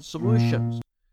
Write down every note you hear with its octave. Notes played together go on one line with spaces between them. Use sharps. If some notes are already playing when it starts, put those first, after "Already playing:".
A#2